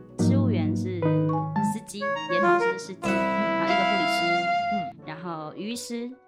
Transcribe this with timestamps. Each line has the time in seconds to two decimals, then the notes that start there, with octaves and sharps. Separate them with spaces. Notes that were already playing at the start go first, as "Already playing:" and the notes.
0.19 G#2 F3 F#3 A#3 D#4
1.02 D#3 D#4 B4
1.29 G#5 C#6
1.56 G#3 A5
2.01 C#5
2.16 A#5
2.29 C#5
2.42 F4
2.60 A#4
3.04 C2 E4 E5 F#5
3.67 F5